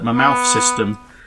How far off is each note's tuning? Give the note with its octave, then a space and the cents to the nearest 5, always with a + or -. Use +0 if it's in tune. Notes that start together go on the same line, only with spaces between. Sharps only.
B3 +5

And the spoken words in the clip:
my mouth system,